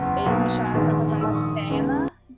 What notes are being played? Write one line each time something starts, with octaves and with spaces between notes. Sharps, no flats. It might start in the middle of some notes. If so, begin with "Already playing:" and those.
Already playing: F#1 E2
B1 B2 A#3
A#1 G#2 D#3 G#3 B3
A#1 G#2 D#3 E6
D#6
C#6
D#6
D#2 C#3 G#3 B3